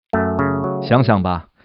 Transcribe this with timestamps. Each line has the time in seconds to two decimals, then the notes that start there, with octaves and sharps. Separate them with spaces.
0.13 F#2 A3
0.39 C#3
0.64 F#3
0.89 F#3